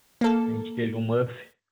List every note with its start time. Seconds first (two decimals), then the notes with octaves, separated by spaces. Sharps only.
0.21 A#3 A4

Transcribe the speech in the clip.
a gente teve um muff